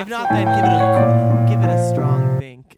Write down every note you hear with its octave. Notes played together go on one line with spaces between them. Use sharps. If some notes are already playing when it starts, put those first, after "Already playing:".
G5
A2 G#5
G5
A2 F#5
C#5
A#2 D5
A#2
F3
C3